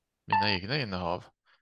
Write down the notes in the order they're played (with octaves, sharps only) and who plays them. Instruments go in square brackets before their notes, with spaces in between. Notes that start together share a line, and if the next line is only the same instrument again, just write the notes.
[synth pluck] A5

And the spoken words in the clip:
mina egna innehav.